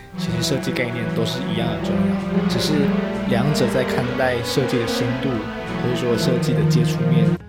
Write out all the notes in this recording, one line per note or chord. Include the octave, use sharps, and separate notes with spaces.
E3 F#3
E3 F#3
F3 G3
F#3 G#3
G3 A3
G#3 A#3
B3 C#4
A#3 C4
A3 B3
E3 F#3
D#3 F3
D#3 F3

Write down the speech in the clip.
其实设计概念都是一样的重要，只是两者在看待设计的深度，或者说设计的接触面，